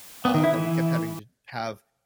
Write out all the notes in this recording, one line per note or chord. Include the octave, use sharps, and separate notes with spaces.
B3
D#3
E4
E3